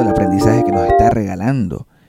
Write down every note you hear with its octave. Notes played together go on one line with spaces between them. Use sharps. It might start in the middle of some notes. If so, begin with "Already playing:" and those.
Already playing: E4 G5
A4 D5
D4
F4 A4 D5
F4 F5
A#4 D5 G5
G4 F5